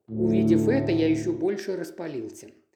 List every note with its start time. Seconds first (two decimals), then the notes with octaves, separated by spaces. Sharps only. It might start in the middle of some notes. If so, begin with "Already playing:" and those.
0.11 D2 A2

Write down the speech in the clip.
Увидев это, я еще больше распалился.